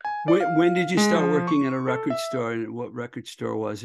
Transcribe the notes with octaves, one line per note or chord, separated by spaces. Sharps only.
G#5
D5
F5
G#3
F3
C#6
A4
E5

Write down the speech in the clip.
When, when did you start working at a record store and what record store was